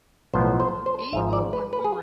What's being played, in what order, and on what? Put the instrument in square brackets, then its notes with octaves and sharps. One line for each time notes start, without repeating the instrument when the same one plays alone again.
[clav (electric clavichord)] B1 A2 F3 B3 C5
C5
C5
G#1 G#2 F3 E5
D5
B4
B4
G#4